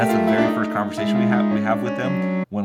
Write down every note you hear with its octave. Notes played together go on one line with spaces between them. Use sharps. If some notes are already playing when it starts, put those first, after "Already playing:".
Already playing: A3 G4 A#4
F4
E4
D4
D#4
G#3 E4
F4
D#4
C#4
D4
C#4
F#3 C#4
C#4